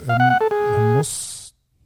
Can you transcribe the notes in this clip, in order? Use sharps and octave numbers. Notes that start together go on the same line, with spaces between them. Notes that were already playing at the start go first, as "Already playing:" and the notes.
F5
F#5
F#5
A4
G#4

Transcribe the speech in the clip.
Ähm, man muss,